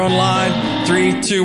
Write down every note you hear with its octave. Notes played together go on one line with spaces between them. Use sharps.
B2 G#5
A#3 C5 D#5
A3 C4 D4 D#4
C4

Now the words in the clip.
online, three, two,